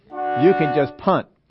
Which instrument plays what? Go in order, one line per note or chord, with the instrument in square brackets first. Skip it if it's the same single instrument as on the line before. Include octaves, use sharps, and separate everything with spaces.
[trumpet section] D4 F#4 F#5